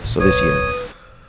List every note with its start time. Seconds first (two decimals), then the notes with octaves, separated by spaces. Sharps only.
0.20 D1 B1 B4 C#5 D#6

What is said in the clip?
So this year,